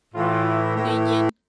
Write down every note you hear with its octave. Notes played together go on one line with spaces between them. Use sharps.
A2 E3 F4
E4
A2 E3